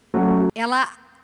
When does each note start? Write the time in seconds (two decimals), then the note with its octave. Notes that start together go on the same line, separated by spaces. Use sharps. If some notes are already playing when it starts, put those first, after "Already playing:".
0.14 F#3 A3 C#4 F#4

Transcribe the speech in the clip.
ela